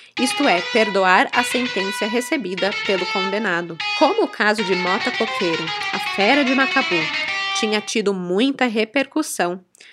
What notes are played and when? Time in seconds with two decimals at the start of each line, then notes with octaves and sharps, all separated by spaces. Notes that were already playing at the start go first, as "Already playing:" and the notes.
0.18 G#4
0.32 G#4
0.44 A#4
0.59 B4
1.34 A#4
1.39 B4
1.52 C5
1.66 B4
1.80 B4
2.59 A#4
2.73 A4
2.86 A#4
2.99 A4
3.80 G#4
4.60 A#4
4.74 A4
4.87 G4
5.01 F#4
5.14 G4
5.27 C5
5.40 B4
5.54 A#4
5.68 G#4
5.81 G4
5.94 G#4
6.07 F#4
6.21 F4
6.34 F4
6.47 F#4
6.61 F#4
6.72 F#4
6.82 E4
6.92 D#4
7.01 D4
7.14 D#4
7.28 G4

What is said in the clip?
isto é, perdoar a sentença recebida pelo condenado. Como o caso de Mota Coqueiro, a fera de Macabu, tinha tido muita repercussão,